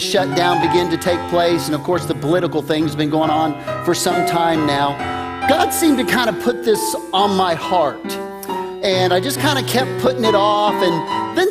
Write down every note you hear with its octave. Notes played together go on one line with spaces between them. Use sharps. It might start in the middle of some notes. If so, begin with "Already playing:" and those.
Already playing: F#3
C#3
F#5
G5
G#5
F2 A5
F2
C#3
D2
C#3
D2
C2 F5
C2 D#5
F#3 F5
C2
F2 F#5
F2 G5
F3
F3
E3 A5
G2 A#5
E3 B5
G3
F#3 A#5
B2
B2
F#3
E3 B5
G3 A#5
B5
A#5
B5
A2 A#5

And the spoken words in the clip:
shutdown began to take place, and of course the political thing's been going on for some time now, God seemed to kind of put this on my heart. And I just kind of kept putting it off. And then